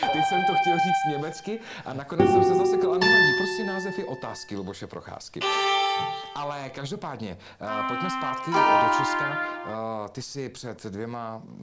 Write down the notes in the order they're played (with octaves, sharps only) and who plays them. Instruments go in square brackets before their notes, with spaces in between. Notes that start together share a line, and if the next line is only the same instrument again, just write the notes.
[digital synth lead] G5
[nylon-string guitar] F#4 G4
[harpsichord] A5
[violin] G4 A4
[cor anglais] C4
[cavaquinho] D#4 G4 B5 [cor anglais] F4